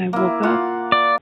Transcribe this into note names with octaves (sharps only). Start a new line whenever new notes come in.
A#3 E4
F4 F#5
D5